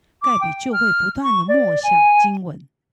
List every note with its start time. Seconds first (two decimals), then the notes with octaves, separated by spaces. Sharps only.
0.22 D6
0.41 G5
0.73 F6
1.23 C#6
1.48 D5
1.83 G#5